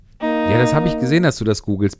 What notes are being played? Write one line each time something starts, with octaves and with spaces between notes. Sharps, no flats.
A#3 D#4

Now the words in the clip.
Ja, das habe ich gesehen, dass du das googelst.